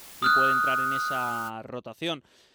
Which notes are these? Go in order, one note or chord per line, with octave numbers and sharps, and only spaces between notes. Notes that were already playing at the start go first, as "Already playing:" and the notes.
D#6 F6 F#6